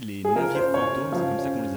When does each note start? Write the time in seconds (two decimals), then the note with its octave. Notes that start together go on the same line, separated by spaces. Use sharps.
0.25 G#4
0.36 F3 A#4
0.55 C5
0.62 C#4
0.74 C#5
0.87 C#4
1.12 F3
1.39 C#4